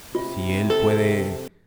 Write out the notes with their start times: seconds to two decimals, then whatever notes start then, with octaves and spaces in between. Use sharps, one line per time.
0.15 C3 F4
0.70 A4